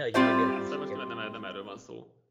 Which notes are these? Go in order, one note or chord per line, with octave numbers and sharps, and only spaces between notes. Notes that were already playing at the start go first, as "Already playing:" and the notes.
G3 C4 F4 G4 C5 E5